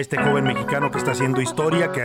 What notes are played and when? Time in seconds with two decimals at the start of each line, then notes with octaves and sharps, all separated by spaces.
0.17 C#2 C#3 G#3 B3 E5
0.27 F#5
0.46 F#5
0.56 C#5
0.68 B4
0.82 B4
0.94 B2 F#3 B3 G#4
1.07 A#4
1.20 B4
1.34 F#4
1.46 E4
1.59 D#4
1.71 C#3 F#3 C#4 C#5